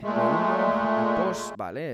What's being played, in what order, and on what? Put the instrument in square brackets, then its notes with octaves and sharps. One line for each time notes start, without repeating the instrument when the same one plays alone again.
[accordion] A#2 G#3 A3